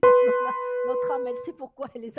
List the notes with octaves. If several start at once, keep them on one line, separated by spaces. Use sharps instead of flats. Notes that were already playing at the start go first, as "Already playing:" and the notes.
B4 C6